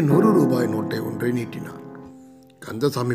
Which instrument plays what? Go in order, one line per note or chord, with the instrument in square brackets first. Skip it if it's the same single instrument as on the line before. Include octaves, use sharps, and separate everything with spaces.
[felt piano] C#3 E3 F3 G#3 B3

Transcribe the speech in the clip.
நூறு ரூபாய் நோட்டை ஒன்றை நீட்டினார். கந்தசாமி